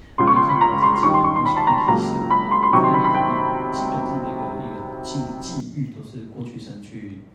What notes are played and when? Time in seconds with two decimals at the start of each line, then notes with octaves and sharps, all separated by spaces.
0.18 C#2 C#3 F3 C6
0.27 C#6
0.36 C6
0.49 B5
0.61 A#5
0.82 C6
0.94 C6
1.03 D#2 D#3 G3 C#6
1.14 C6
1.24 C#6
1.36 C6
1.45 B5
1.56 A5
1.67 A#5
1.88 C#2 C#3 F#3 A#3 A#5
2.30 B5
2.51 C6
2.63 C6
2.73 C3 D#3 F#3 C#6
2.84 C6
2.94 B5
3.04 B5
3.15 G5